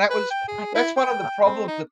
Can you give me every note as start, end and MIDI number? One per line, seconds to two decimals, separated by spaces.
0.10 0.27 71
0.31 0.44 79
0.48 0.71 68
0.75 0.91 64
0.97 1.40 79
1.45 1.66 60
1.68 1.80 63